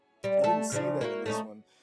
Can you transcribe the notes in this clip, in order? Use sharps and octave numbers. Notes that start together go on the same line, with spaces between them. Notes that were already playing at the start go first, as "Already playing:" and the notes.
G3
A3 A4
C#3 F3 D4
A#3 E4 F#4
A3 C#4 D#4